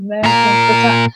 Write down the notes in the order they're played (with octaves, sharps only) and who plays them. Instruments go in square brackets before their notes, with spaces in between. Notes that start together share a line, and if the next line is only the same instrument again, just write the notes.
[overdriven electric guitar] A#2 A#4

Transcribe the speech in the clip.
né? Assim, a pessoa,